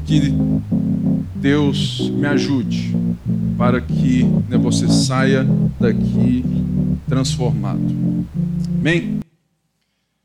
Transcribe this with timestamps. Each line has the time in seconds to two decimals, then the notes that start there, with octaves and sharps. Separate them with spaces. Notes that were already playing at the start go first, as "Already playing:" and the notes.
Already playing: D#2
0.08 D#3 G#3 C4
0.24 D#2
0.40 D#3 G#3 C4
0.56 G#2
0.71 D#3 F#3 A3 C4
0.88 G#2
1.03 D#3 F#3 A3 C4
1.19 F#2
1.35 D3 G3
1.51 F#2
1.67 D3 G3
1.83 B2
1.99 G3 C4 D#4 F#4
2.14 B2
2.31 G3 C4 D#4 F#4
2.47 A2
2.63 F3 A#3
2.78 A2
2.94 F3 A#3
3.10 C2
3.26 A#2 F3 A3
3.42 C2
3.58 A#2 F3 A3
3.74 D#2
3.90 D#3 F#3 A3
4.06 D#2
4.22 D#3 F#3 A3
4.37 G#2
4.54 E3 A3 C#4
4.70 G#2
4.85 E3 A3 C#4
5.01 C3
5.17 E3 G#3
5.33 C3
5.49 E3 G#3
5.65 C2
5.80 B2 F#3 A3
5.96 C2
6.12 B2 F#3 A3
6.28 D#2
6.44 D3 F#3 B3
6.60 D#2
6.76 D3 F#3 B3
6.92 D2
7.08 C3 D#3
7.24 D2
7.39 C3 D#3
7.55 C3
7.72 F3 A3 D4
7.87 C3
8.03 F3 A3 D4
8.19 D2
8.35 D3 F3
8.51 D2
8.67 D3 F3
8.83 D#3
8.99 G#3 B3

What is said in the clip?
que Deus me ajude para que né, você saia daqui transformado. Amém?